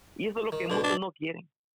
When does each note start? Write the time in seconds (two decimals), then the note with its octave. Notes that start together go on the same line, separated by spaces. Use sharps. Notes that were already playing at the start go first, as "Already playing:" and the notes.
0.52 D#3
0.70 G#2 B2 D3
0.83 D4